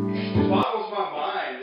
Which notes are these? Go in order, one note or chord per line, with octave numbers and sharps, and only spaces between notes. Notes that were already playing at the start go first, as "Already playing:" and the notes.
Already playing: A2 G3 D4
A2 G3 D4